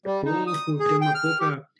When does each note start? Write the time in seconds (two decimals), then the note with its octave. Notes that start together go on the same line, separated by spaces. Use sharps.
0.06 G3
0.26 D#4
0.47 D#6
0.80 G#4
1.01 G5
1.15 F6
1.40 G4